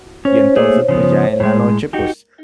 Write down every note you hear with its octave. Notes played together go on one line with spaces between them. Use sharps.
C#4 C5 C#5
A3 A#3 G#4
C#3 F3 B3
A2 G#3
D#4 F#4 G4